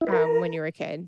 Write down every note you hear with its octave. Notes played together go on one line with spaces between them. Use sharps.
E4
B4
A#4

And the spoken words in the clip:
um, when you were a kid.